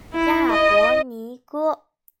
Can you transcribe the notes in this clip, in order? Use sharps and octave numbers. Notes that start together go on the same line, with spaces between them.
E4
D#5